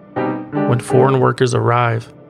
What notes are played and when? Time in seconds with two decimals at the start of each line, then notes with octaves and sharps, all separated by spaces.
0.16 B2 G3 C4 D#4 G4
0.52 D3 G#3 D4 G4
0.90 D3 G#3 D4 G4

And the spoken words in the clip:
When foreign workers arrive,